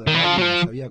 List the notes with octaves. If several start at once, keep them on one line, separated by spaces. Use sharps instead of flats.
D#3
E3
F3
F#3
F3